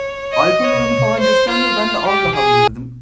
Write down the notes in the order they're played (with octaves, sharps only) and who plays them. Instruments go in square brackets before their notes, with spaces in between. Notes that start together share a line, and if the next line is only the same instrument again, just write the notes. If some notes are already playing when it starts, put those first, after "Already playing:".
Already playing: [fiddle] C#5
D#5
C#5
C5
F4
G4
G#4